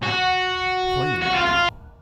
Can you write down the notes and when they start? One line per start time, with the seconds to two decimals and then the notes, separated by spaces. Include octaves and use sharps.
0.03 F#4
1.21 F#4
1.34 F4
1.45 F4